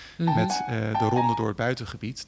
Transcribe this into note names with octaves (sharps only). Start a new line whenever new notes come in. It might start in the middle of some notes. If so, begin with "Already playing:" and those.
G5 A5
F#5 G#5
G5 A5
G#5 A#5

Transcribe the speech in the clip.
Mhm. Met eh, de ronde door het buitengebied.